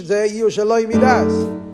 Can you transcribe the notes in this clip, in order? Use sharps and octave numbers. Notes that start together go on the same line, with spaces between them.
F#2 A3 D#4 F#4 G4 D5